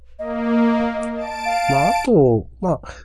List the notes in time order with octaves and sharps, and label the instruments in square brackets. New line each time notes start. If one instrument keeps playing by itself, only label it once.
[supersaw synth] A#3 [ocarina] D#5
[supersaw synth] A5 D7
[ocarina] F5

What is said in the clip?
まあ、あと、まあ、